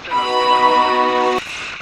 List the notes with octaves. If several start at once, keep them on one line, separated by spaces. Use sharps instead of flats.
B3 D#4 F#4 B5